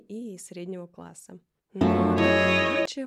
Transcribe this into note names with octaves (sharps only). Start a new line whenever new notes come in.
F#2 F3 A3 F#4
E4 G#4 C#5 D#5